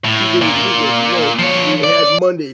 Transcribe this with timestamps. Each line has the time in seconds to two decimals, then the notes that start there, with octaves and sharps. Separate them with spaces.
0.05 A2
0.41 A#2
1.39 F3 C#5
1.83 D5